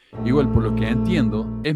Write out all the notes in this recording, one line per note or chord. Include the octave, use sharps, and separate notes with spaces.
A#1 A3